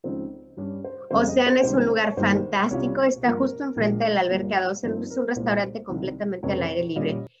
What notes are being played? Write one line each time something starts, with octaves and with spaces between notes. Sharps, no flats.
C#2 C#3 F3 C4 D#4 C5
G2 G3 C#4
C5
F2 C#3 G3 C5
D#5
C5
C#2 C3 D#3 G3 C5
A#4
C5
C#5
G1 G2 D#3 G3 A#3 C5
C2 C3 G3 C#4 F4 C#5
G2 F3 A#3 A#4
A#1 A#2 F3 G#3
G1 G2 G3 A#3 F4
G2 F3 C4 D#4 C5
A#4
A#4
C2 A#2 G#3 C5
C2 C3 D#3
F1 F2 C#3 C#5
A#2 G3 C#4 F4 D#5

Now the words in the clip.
Oceana es un lugar fantástico, está justo enfrente de la alberca 2, es un restaurante completamente al aire libre